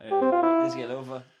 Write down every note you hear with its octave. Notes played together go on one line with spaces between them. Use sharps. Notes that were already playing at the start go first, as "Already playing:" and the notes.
G4
C4
F4
E4